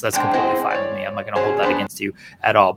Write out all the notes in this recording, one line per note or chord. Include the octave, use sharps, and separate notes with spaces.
B2 G#3 C4 D4 G5
B3 C4 E4 G#4 C5 D#5
C#5 D5
B2 F#3 C#4 G#4 C5
B3 C4 D4 C5